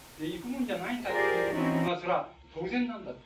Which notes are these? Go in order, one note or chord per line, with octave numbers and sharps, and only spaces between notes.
F4 G4 G#4 A#4 C5 D5
E3 C4 C#4 D#4 E4 F#4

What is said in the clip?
で、行くもんじゃないんだっていうのは、それは当然なんだ。